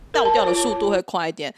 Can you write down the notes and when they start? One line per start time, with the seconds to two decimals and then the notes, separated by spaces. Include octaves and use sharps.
0.14 A#4
0.25 A5
0.36 C#5
0.48 F4